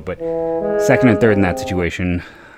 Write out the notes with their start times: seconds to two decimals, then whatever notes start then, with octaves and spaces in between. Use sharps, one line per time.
0.20 E3
0.61 G#3
1.23 C3